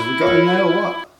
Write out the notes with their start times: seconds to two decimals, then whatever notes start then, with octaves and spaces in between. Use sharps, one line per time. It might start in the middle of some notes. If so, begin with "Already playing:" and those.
Already playing: E4
0.21 F4 A#4 C#5
0.58 F4